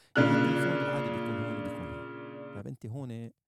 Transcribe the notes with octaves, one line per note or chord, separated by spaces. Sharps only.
A#2 C#3 D4 F6 F#6